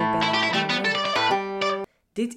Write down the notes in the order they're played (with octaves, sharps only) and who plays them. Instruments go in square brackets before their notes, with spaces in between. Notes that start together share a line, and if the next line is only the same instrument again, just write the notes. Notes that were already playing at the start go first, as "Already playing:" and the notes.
Already playing: [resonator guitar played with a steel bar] A2 A3
[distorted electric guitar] E4
G4
E4
[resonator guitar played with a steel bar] G3 [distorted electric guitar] A3
[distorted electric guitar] B3
A4
D5
D5
[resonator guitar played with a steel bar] A2 A3 [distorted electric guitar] B4
[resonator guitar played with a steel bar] G3 G4
[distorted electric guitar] D5